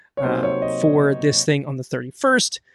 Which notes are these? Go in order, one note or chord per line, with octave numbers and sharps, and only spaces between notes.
C#5
C3 F#3 A#3 D#4 C5
C#5
D#5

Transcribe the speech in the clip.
uh, for this thing on the 31st.